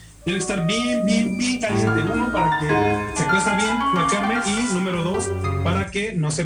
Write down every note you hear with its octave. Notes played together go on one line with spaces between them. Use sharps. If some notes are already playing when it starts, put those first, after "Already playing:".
D5
F#4
D#5
G3
D7
A2
F6
D#4
A#5
A6
G#2
D4
F6
G#4
B4
C#4
A#3
F4
G4
F6
B4
G3
F#2 G4
C#3 D#6 C7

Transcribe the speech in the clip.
tiene que estar bien, bien, bien caliente. Uno, para que se cuesta bien la carne y número dos, para que no se